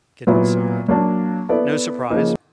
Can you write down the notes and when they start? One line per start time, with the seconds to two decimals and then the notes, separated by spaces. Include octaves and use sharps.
0.27 A#2 F#3 B3 E4
0.88 F#3 A#3 D4
1.49 B3 E4 A4 D5
2.10 C#3 F3 A#3 D#4